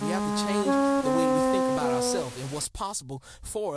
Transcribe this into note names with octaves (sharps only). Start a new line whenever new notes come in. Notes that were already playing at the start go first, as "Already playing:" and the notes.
Already playing: G#3
C#4
C4
B3